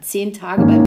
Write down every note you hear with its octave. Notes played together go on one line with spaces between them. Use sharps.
G#2 D#3 A#3 C#4